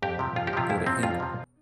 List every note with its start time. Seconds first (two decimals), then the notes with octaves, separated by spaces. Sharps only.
0.02 F2 G4
0.19 C3 F3
0.36 F2 F4
0.47 G4
0.53 C3 F3 F4
0.70 F2 E4
0.86 C3 F3 C4
1.03 F2 F4
1.20 C3 F3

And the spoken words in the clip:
Por ejemplo,